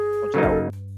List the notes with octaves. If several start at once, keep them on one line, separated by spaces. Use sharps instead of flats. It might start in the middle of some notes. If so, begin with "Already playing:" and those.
Already playing: G#4
C#3 F#3 A#3 D#4 A4
A4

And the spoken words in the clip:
onceavo.